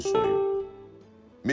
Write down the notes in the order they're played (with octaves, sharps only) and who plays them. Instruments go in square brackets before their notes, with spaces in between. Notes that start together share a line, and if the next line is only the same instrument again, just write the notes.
[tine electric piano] G4
A4
G4